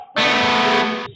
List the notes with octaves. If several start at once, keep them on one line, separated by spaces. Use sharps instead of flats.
A3 B3